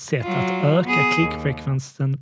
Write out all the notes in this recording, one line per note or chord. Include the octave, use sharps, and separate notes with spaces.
F#3 F4
B3 G#4
D#2